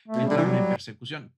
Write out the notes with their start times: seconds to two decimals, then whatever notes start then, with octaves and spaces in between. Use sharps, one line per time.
0.08 A3
0.16 B2
0.23 C#3
0.27 D3 G3
0.38 E3
0.45 F#3 G3